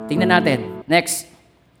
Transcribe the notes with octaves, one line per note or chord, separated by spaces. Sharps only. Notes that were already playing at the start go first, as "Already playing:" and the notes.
Already playing: A2
A2 F#3 A3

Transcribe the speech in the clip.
Tingnan natin. Next.